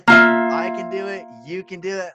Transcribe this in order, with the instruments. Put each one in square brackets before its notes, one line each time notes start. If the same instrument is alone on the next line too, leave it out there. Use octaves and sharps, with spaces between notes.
[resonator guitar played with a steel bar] A#3 F4 E5